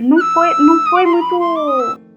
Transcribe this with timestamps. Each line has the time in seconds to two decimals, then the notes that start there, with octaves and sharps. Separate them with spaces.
0.16 F#6
0.20 E6
0.86 D#6
0.95 D6
1.04 C6
1.13 A#5
1.21 B5
1.39 C6
1.55 D6
1.67 D#6
1.79 E6